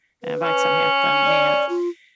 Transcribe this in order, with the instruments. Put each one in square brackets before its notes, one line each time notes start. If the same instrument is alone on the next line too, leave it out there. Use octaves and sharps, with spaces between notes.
[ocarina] B4
[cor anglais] C#4
[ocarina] D5
F4